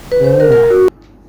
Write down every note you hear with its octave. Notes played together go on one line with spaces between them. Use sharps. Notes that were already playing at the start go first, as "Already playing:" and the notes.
B4
C5
A#4
A#4
F#4